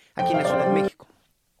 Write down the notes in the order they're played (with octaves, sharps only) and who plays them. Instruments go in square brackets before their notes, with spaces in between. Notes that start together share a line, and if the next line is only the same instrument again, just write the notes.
[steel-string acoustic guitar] F2 [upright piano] G5
[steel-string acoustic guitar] C3 [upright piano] F5
[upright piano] D5
[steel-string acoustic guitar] F2 [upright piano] C5
[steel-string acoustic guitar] G3